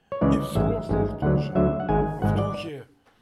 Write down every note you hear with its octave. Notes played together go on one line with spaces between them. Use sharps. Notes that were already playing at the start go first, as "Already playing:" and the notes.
C#5
C#2 C#3 E3 G#3 D5
A1 G#2 G#3 E5
A1 G#2 G#3
D2 D3 F#3 F#5
D2 D3 F#3 E5
F#5
G#1 G#2 G#3 G#5
G#1 G#2 G#3 F#5
D5